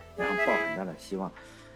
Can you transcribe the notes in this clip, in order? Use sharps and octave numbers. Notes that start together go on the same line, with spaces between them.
G#4 D5
E5
E4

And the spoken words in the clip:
然后抱很大的希望，